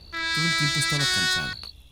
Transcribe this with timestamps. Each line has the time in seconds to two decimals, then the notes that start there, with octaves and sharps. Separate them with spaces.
0.14 E4
0.99 F#4